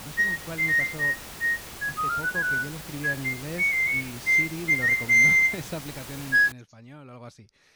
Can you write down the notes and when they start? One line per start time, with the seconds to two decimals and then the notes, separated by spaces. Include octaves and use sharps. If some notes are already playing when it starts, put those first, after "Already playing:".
0.18 A#6
0.58 C7
0.68 A#6
0.80 C7
0.99 A#6
1.41 A#6
1.81 G#6
1.97 D#6
2.09 F6
2.23 F#6
2.35 G#6
2.42 F#6
3.04 G#6
3.25 C7
3.59 C#7
3.72 C7
3.87 C#7
4.27 C7
4.68 C7
4.82 A#6
4.89 C7
5.09 C7
6.33 G#6